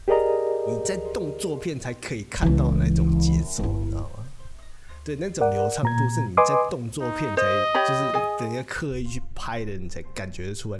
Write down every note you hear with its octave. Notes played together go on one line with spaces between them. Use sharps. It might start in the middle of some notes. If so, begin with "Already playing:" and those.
G4 G#4 A#4 D5 D#5 A#5
C#2 E3
G1 E4
A#4 D5 F#5
A#2 A#5 G#6
B4 D#5 G#5 C6 D6 D#6
D#4
C5 D#5
G4 C#5 B5
G#4 G#5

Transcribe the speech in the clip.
你在动作片才可以看到那种节奏，你知道吗？对，那种流畅度是你在动作片才就是人家刻意去拍的，你才感觉得出来。